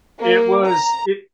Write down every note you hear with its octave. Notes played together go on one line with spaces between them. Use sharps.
A#3
A#5